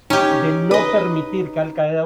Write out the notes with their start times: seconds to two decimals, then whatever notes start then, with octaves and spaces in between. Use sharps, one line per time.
0.10 C#4 D#4 G4
0.71 B4 D#5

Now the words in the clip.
de no permitir que Al-Qaeda